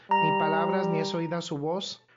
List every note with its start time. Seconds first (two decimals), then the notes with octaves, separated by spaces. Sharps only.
0.11 G3 A#5